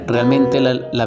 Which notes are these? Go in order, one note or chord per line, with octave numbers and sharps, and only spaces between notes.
F4
B3 F#4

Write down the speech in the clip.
realmente la,